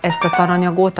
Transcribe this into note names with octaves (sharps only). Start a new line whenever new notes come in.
A#5
D6
F#5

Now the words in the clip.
ezt a tananyagot